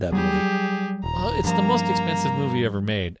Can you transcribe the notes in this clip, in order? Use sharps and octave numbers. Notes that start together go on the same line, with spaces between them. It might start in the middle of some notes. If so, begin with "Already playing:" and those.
F#3 G3 G4 G#4
D#1 A#5
G2 F3 A#3 A#5